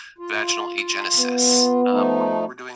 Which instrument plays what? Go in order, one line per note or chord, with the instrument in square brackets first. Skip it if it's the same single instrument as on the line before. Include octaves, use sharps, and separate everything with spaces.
[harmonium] F4
[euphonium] B3
[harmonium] F3 A3 D#4